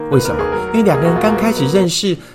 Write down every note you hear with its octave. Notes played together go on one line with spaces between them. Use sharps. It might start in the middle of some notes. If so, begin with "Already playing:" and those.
Already playing: D#3 A#3
F1 B4
A#4
D#2
G#4
F#3 A#4
A#3
A#1 G#4
F#4
A#2 F4
A#3
F#3 B3
A#3